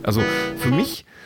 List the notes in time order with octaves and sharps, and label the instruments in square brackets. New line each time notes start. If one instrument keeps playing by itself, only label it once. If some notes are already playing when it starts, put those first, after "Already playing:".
Already playing: [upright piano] C#3 E3 A#3 E4
[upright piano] C#3 E3 G3 A#3 E4 [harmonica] B3
[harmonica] B3
C#4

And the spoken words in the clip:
Also für mich